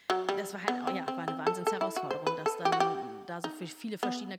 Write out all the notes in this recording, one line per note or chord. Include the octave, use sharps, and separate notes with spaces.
F#3
G3
B3
C4
C4
C4
A4
A4
E4
F#4
C5
B4
A4
G4
F#4
G4
D#4
B3